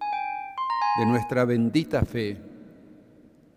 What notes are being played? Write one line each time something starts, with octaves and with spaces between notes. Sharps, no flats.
G#5
G5
C6
A#5
G#5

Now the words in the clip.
de nuestra bendita fe.